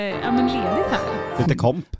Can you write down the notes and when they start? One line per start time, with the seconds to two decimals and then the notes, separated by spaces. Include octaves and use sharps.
0.11 F1 F2 D3 F3 A4
0.24 G4
0.35 F4
0.48 G4
0.59 A4
0.66 D#5
0.71 D5
0.83 C5
0.95 D5
1.07 F1 D#2 D#3 A4
1.31 F4